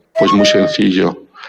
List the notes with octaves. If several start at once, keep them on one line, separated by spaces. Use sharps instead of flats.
E5
C#6
D#5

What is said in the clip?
Pues muy sencillo.